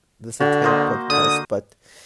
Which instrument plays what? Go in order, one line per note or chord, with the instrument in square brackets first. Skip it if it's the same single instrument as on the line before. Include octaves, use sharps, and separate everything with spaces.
[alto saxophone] D3 [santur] F#4
[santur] A#3 C5 D#5
[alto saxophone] D3 [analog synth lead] D#6